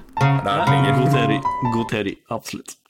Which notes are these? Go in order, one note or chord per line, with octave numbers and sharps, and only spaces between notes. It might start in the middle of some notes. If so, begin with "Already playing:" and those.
A5
C#3 A#5
A#5
C#3 B5
C6
B5
A5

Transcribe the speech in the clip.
der den ligger. God teori. God teori, absolutt.